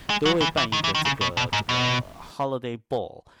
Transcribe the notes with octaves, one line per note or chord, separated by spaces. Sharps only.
G#3
F#3
E3
E3
D#3
E3
D#3
C#3
B2
B2
G#2
B2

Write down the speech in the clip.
都会办一个这个这个 holiday ball，